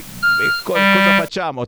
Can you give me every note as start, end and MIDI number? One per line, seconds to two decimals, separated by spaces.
0.23 0.59 89
0.74 1.18 55